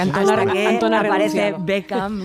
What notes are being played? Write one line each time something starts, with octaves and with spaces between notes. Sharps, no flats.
G4
F#4
E4
D#4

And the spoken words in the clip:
Antón ha- Hasta que Antón ha aparece renunciado. Beckham,